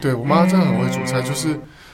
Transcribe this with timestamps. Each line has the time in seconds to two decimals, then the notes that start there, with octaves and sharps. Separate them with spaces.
0.25 E3 F#3
0.71 C3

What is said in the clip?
对，我妈真的很会煮菜，就是